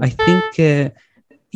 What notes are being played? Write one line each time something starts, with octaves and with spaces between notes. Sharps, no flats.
A4